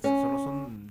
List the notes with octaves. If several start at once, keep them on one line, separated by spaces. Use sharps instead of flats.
C#4